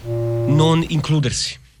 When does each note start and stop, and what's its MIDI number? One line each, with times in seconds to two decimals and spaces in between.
0.02 0.73 46